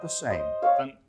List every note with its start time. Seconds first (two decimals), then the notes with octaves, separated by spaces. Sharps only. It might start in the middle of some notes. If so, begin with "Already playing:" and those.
Already playing: C5 D#5
0.30 C5 D#5
0.62 C#5 F5